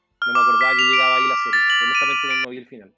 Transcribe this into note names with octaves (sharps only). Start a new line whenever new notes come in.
F6
D6
B6
F7
D7
A6
F#7
D#7
D7